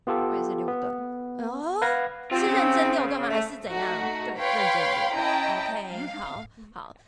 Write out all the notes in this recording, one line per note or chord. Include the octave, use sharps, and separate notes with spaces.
B3 F4 G4 A4
B3
B4 F5 F#5 G#6 A#6
C4 F4 G4
C#3
A3
A3 D#4 F#4
B4 C#5 F5 G5 B5 C6
C#4 E4 D#5 G5 A5 A#5
F5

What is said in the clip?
我也是六段。哦。是认真六段吗？还是怎样？对，认真的六段。OK，好好。